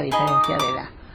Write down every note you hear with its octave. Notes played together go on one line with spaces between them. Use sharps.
D#4 G#4 D#5 B5
D#6
D6
D6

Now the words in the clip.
diferencia de edad.